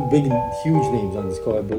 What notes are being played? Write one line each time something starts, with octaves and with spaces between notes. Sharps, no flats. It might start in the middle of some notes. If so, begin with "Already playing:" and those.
Already playing: B4 G5 G#5
D5 A5
G4 G#5
A#4